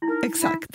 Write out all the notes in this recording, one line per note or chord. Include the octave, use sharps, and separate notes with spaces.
E4
D#4 A#4
E4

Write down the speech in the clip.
exakt.